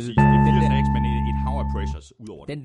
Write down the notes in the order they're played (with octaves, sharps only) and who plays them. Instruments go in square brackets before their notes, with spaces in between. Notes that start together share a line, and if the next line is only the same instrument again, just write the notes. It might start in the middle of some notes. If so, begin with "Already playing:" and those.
[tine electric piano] C#2 A5